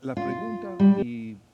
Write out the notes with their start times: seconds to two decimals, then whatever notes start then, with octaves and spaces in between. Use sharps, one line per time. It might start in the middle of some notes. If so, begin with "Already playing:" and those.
0.17 F4
0.80 G3